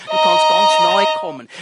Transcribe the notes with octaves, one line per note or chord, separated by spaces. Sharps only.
D#5 A#5